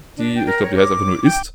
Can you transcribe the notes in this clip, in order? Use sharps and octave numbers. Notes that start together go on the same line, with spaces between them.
D4
G5
A#4
C#5
D6
G5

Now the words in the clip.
die, ich glaube, die heißt einfach nur ist.